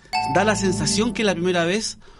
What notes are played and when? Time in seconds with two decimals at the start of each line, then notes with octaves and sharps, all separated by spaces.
0.13 A1 G3 A3 F#5 A5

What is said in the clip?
da la sensación que es la primera vez